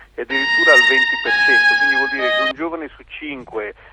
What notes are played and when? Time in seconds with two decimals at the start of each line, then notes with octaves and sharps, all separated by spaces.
0.32 A#5
1.26 G#5
2.20 D#5